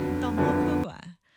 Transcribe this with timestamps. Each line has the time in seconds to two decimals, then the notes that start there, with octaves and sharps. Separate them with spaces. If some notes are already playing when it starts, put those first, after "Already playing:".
Already playing: F2 D3 F#3 B3
0.38 F2 D3 F#3 B3